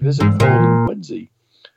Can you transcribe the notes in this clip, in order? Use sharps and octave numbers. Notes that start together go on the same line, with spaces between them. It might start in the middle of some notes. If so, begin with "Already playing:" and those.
C#3
G#2 E3 G#3
A#2 C#3
E3 G#3